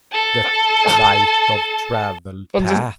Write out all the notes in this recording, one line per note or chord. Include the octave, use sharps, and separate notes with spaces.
A4 A5